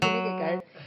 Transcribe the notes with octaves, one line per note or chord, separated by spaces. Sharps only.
F#3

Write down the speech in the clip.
tiene que caer.